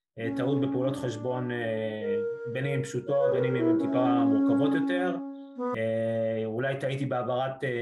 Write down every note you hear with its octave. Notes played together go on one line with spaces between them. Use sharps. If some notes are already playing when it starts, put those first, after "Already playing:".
C#4
D4
A#4
C#5
B4
G4
A#4
E4
C#4
B3